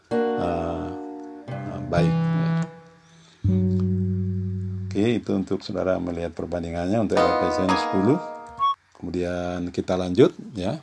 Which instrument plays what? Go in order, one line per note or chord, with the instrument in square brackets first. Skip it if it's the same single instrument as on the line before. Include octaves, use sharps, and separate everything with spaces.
[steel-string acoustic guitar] A#3 D4 F#4
G2 C3
[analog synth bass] E3
[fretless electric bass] G2 F#3
[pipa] D#3 E3 F4 [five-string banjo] B3 [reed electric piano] D#5
[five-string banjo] A#3 [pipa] B3 D#4 G#4
[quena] C#6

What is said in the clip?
uh, baik ya Oke, itu untuk saudara melihat perbandingannya untuk elevation 10. Kemudian kita lanjut ya.